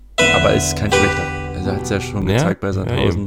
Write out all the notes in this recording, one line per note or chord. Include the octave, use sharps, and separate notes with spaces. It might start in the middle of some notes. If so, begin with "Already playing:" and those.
E2 D3 B3 B4 E5
G4 B4
B2 B3 G4